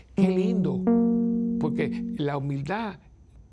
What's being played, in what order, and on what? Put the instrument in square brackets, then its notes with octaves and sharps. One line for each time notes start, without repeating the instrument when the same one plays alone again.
[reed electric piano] G3
F#3
A#3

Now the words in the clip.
Qué lindo, porque la humildad,